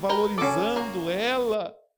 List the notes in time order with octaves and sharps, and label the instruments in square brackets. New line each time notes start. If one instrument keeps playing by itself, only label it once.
[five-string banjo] A#4 B4 G5
[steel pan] C#4 D6 [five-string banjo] F#4 A4
[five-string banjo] A#3 F#4